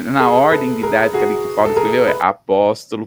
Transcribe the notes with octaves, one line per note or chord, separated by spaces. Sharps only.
G#4 A#4
A4 B4
G#4 A#4
F#4 G#4
A4
G#4 A#4
B4